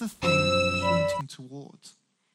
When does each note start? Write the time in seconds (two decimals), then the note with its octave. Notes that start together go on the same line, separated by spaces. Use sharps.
0.23 B1 F#2 F3 C5 E6
0.82 D5 B5